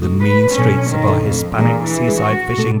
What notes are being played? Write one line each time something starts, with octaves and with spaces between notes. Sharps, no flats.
B4
C#4
D#3
F2
A#2
E3
F#4